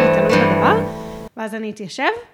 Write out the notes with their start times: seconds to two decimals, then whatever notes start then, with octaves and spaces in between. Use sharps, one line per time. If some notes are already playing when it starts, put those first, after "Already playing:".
Already playing: G2 E3 A3 C4
0.29 G2 E3 A3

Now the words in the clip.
לי, תלוי בדבר, ואז אני אתיישב,